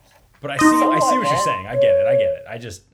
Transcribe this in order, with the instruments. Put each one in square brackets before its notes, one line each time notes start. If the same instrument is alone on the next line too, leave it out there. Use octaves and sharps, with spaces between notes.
[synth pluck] D#4 D#5 [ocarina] C6
[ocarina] C#5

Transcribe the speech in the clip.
But I see, So I see what, what you're saying. I get it. I get it. I just,